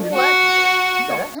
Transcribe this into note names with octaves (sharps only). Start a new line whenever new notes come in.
F#4